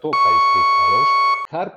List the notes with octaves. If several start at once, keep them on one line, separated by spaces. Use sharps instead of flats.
C#6